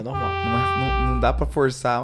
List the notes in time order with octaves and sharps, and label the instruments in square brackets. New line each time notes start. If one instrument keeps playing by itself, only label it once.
[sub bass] F2 [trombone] G4
[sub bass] A#1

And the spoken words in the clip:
é normal. Não, é, não, não dá pra forçar.